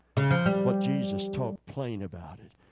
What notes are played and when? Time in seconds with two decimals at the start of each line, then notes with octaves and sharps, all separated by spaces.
0.17 C#3
0.31 F3
0.46 G3